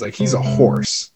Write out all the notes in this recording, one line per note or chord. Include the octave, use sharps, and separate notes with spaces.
C3 C5
G#3 E5